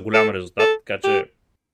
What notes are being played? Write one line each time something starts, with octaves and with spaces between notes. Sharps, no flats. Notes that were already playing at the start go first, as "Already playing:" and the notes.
A4
A4
G4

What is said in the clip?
голям резултат, така че